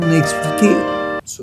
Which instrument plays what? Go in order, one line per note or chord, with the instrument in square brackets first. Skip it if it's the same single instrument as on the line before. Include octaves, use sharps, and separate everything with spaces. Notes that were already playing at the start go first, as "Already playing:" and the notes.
[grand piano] G3 D5
F5
A#3 D#5
D#3 D5
D#3 C5
G3 D5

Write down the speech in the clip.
on a expliqué, ce